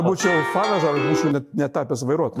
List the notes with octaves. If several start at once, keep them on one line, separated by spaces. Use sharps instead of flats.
F4 G4 A4 A#4
C#5 G5 A5 D#6
D#4 E4 G4 B4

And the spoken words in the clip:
nebūčiau fanas, ar aš būčiau net netapęs vairuotoju.